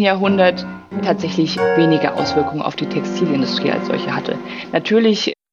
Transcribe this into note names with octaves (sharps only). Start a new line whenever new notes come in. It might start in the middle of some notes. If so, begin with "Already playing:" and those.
B1 F#2
G3 G#3
F#2
A#4 C#5 F#5
E2 C4 C#4 F5 G5
F3 G3 B3 F4